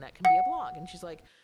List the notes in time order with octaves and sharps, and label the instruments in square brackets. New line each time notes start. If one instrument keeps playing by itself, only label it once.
[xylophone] F#5